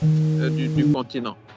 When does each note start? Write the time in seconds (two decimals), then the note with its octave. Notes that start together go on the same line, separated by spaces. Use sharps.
0.02 D#3
0.76 D3